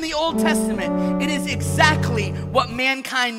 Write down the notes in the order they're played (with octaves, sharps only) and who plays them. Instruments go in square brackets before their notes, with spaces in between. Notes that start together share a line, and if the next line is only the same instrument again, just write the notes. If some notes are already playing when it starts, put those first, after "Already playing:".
[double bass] G3 A3
F#3 D4
F#2 D3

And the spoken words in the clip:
the Old Testament, it is exactly what mankind